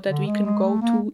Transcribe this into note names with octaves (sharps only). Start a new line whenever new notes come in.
D3
G#3
G#3
A3
A#3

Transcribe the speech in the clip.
that we can go to